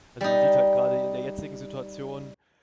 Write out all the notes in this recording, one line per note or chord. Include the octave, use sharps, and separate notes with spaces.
G3 D#4